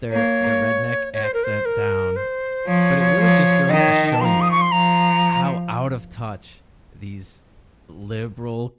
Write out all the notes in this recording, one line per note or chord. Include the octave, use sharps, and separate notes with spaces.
A#3 C#5
C#5
C5
A#4
C5
A#4
C5
F3 C#5
F3
D#3 D#5
C#5
D#5
A5
F3 A#5 C6
D#6
C#6
C6
F3 A#5